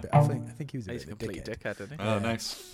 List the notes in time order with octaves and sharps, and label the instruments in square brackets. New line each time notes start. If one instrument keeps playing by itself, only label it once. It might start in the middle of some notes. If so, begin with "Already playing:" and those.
[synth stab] A#2 D3